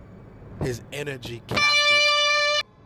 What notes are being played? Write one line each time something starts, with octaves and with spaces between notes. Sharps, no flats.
D5